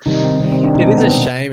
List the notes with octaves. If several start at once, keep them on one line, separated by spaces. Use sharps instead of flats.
C3 D#3 G3 D#4
C4
C3 D#3 G3
C4
D4
B2 G#3 D#4
C4
B3
B2 C4